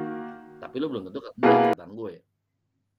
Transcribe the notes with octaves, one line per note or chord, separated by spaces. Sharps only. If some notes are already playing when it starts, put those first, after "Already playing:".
Already playing: D#3 A#3 F#4
B2 A#3 E4 G#4 B4